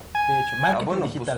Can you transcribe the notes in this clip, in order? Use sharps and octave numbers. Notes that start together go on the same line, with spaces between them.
G#5